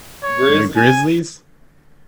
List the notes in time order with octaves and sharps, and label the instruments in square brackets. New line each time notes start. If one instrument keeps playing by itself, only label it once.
[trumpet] C#5
G#5